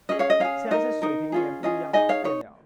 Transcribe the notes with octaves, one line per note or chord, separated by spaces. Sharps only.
C#4 G#4 D#5
C#5 F5
D#5
C#4 G#4 C#5 F5
D#4 A#4 D#5
D#4 A#4
C#4 F4 G#4
C#4 F4 G#4 D#5
D#4 G#4 D#5 G#5
C#5 F5
D#4 C#5